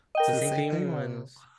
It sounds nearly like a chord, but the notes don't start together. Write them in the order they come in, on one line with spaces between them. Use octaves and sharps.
D#5 G5 A#4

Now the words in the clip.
61 anos.